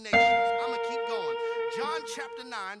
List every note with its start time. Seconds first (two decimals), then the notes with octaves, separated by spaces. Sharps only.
0.13 A#4 F5